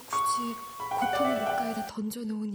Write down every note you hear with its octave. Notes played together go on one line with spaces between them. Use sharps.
C#6
B5
G5
F#5
D5
E5
E5
G5